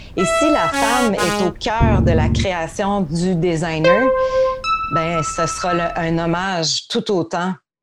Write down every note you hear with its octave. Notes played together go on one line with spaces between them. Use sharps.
E5
C#4
G#3
G1 D2 A#2 C#3
C5
E6